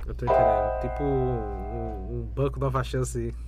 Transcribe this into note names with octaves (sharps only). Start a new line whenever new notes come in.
C5 D#5 E5 F#5 G5 B5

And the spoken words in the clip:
Eu tô entendendo. Tipo um, um banco nova chance.